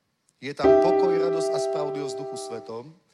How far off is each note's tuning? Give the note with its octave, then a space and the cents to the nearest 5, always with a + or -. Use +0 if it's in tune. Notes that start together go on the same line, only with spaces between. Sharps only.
D#4 +0 G4 +0 E5 +0